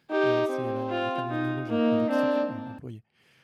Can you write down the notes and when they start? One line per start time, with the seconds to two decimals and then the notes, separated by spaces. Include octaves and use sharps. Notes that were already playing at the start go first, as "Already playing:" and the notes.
0.10 D#4 G4
0.49 C4
0.89 F4
1.30 D#4
1.69 A#3 D#4
2.09 C4 D4